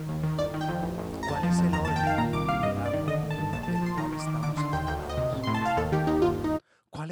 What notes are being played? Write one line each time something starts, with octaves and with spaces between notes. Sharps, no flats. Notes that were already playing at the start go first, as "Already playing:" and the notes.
Already playing: D#3
D#2
D#3
G1 D5
D#3
G5
F2
A1
A1
A1
A#5
F2 A5
F3
F2
D#2 A#5
A5
D#3
G5
D#3 F5
A#2 A#5
C2 D6
C2 F5
G2 D#5
G2
D5
D#3
D3 D#5
A1
A5
G2
A#1 A5
A5
F3
A5
F3 C6
D#3 A#5
D#3
D6
D#3
D3 D6
D3 C6
D#2 G5
D2 G5
D2
D#5
C3
A1
C6
A2
A5
A2 F5
D#2 A4
D#3 G4
D#2 D#4
G1 F4
D#4